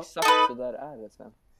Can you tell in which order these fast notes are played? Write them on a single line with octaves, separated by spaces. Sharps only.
A4 D#4 B4